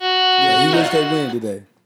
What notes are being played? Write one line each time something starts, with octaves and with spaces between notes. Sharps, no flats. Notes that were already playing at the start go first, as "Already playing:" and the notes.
Already playing: F#4
D#4
F4
F#4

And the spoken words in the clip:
Yeah, But he yeah. wish they win today.